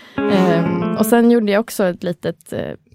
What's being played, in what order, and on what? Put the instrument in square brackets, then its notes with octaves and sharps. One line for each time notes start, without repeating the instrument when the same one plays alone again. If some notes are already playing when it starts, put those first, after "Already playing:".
[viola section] G#3 [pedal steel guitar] C#4
[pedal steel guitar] F3
C#4
F3
A3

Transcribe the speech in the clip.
Ehm, och sen gjorde jag också ett litet eh,